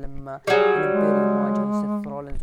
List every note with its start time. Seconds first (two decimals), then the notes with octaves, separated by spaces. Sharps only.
0.47 F#3 G3 G#4
0.91 G#3